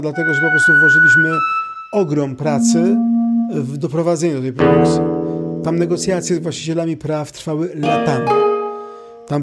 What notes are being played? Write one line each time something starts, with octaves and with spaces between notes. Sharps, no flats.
F#5
F#6
E6
A#3
E2 D3 B3
A#3 D5 D#5
G#4 G#5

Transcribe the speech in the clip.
dlatego że po prostu włożyliśmy ogrom pracy w doprowadzenie do tej produkcji. Tam negocjacje z właścicielami praw trwały latami. Tam